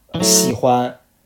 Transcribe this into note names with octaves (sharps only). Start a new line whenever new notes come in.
E3
F#3 A3 E4 A4 C#5 E5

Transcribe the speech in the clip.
喜欢。